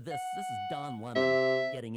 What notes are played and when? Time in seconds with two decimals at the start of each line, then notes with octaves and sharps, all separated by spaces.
0.11 F#5
1.15 C3 E5